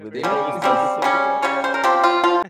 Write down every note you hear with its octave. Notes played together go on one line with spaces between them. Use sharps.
C#3 G3
C#3 G3 C4
C#3 G3 C#4
C#3 G3 C#4 C#5
C5
A#4
F3 C4 G4
F4
F3 F4